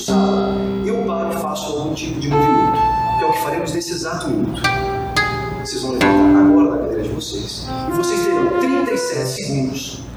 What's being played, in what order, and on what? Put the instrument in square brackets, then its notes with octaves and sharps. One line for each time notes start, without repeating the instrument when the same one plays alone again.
[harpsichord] C2
[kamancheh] A4
A5
[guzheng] G4
G#4
G2
[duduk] C4
F4
B4
C3